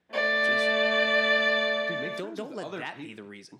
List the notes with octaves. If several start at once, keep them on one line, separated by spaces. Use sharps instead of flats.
A3 D5